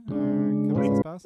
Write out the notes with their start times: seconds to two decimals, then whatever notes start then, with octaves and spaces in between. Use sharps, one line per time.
0.08 C#3 G#3 D4
0.75 A2 G#3 C#4 F4 B4